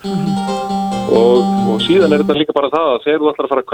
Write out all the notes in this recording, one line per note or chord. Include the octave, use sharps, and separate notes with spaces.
G3
G3
A#4
G3 C5
G3
A#2 C5
G3
G3
A#2
A#2 A#4
G3